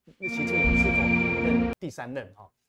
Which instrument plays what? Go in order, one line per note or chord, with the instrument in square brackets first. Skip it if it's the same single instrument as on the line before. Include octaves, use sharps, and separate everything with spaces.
[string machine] F2 A#3 [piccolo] D7
[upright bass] C2